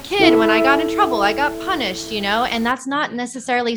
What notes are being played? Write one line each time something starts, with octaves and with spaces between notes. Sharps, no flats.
E4 A4 E5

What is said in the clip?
kid when I got in trouble, I got punished, you know, and that's not necessarily